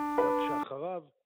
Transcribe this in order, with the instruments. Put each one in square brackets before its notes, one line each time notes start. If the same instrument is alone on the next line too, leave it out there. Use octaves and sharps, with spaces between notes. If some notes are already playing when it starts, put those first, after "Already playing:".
Already playing: [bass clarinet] D4
[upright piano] B4